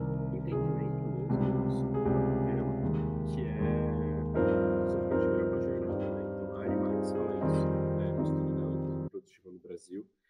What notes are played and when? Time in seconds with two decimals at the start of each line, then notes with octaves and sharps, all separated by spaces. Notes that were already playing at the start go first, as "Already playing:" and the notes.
Already playing: C2 C3 D#3 A#4
0.52 C2 C3 D#3 G#4
1.29 C#2 C3 G3
1.94 G#4
2.05 C#2 C3 G3 G4
2.82 D#2 D#3 G#3
3.59 D#2 D#3 G#3
4.34 G2 F3 C4 D#4 A#4
5.11 G2 F3 C4 D#4 A#4
5.88 G2 G3 C4 D#4
6.65 G2 G3 C4 D#4 F4
6.90 G#4
7.15 G#4
7.41 F2 D#3 G3 C4 D#4
8.17 F2 D#3 G3 C4 D#4